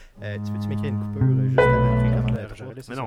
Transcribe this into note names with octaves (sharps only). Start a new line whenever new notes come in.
G#2
C3
B1 A3 B4